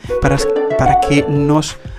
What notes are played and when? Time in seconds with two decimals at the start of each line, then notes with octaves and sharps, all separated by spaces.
0.09 F#4 B4
0.24 D4 B4
0.39 A4 C#5
0.55 D4 D5
0.70 F#4 E5
0.86 D4 F#5
1.02 A4 C#5
1.17 D4 D5
1.32 A4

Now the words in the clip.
para, para que nos